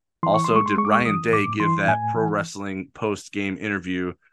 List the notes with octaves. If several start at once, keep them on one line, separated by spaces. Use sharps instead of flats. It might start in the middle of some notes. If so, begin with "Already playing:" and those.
E3 C6
C#6
C6
G#3
C#6
C6
G#3 C#6
D6
C#6
E3 D#6
A2 D6
E3 C6
A2 G#5
E3